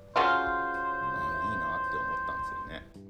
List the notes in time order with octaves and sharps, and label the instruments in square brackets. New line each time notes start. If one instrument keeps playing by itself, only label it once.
[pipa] C#3 F#3 F4 [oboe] C5